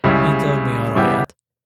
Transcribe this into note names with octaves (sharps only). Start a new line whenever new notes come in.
C#2 C#3 G3 C#4 E4
C#3 G3 B3 E4 G4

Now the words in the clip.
اینطور می آراید.